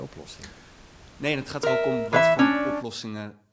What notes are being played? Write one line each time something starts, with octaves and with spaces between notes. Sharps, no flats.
A#4 E5
E3 B4 E5
C#4 D4